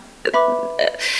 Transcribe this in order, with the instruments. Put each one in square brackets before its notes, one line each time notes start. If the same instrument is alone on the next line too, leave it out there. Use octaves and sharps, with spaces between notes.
[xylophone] B4 E5 B5 D6